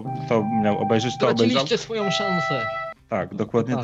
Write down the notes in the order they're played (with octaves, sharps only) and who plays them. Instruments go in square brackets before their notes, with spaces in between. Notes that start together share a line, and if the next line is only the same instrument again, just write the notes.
[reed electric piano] C3 D#3 [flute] G5
[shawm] E5 [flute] G5